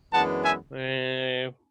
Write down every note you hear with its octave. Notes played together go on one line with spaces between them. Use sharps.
F#2 E3 G#3 B3 D4 F#5 A5
E5 G#5